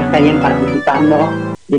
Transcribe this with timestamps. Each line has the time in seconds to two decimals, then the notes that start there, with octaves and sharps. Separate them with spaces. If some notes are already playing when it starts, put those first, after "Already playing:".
Already playing: E2 C#3 F#3 B3 D4
0.14 F5
0.41 E5
0.68 D5
0.94 A2 E3 G3 C#5
1.21 C5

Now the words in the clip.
estarían participando de